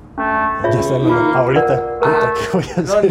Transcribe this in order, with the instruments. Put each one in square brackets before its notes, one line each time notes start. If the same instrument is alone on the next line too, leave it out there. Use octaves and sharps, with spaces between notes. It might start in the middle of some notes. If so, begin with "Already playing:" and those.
[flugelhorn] A3 [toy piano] C#4
[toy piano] F4 G#4 C#5 E5
[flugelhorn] A#3 [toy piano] F4
[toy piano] A#4 D5 F#5
[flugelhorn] A3 [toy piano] A#4